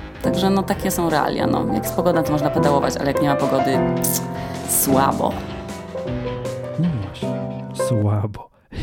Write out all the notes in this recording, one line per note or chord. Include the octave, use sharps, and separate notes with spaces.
E2 C3 F3 C5
C5
D5
B4
E2 B2 A3 C5
B4
G5
E5
B4
C5
D5
E5
F2 E3 B3 B4
C5
D5
E5
F5
C3 F3 B3
F2 D3 G3 E5
C5
B2 B3 D5
B4
C5
D5
C3 G3 B3
C5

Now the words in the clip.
Także no takie są realia. No. Jak jest pogoda, to można pedałować, ale jak nie ma pogody, słabo. No właśnie, słabo.